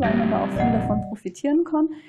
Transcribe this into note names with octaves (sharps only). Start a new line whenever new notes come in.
A1 F#2 C3 E3 F#3 G3 E5
F1 A#1 D#3 D5 D#5 F#5